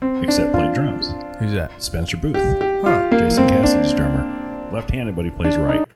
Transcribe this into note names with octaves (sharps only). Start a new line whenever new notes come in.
C4
D4
F4
G4
G4
F4
A#3
C4
D4
D4
D#4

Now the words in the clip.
except play drums. Who's that? Spencer Booth, Huh? Jason hmm. Cassidy's drummer, left-handed, but he plays right.